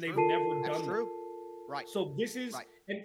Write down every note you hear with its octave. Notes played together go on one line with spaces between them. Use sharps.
F4 A4 A#4 A5 C7 D#7